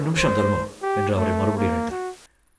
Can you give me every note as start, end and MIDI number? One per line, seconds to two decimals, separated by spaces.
0.17 0.65 72
0.82 1.08 67
1.17 1.54 57
1.57 1.87 58
1.91 2.11 66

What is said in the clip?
நிமிஷம் தர்மம் என்று அவரை மறுபடியும் அழைத்தார்.